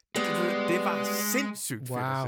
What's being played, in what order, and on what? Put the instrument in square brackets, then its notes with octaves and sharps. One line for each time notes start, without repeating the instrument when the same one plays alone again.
[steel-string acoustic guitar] G3 B3 [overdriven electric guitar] G#3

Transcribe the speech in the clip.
Det, det var sindssygt wow.